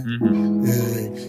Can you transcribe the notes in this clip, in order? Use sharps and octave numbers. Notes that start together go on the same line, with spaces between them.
G#2 E3 G#3
B2 B3 E4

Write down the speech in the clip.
Uhum. Uh,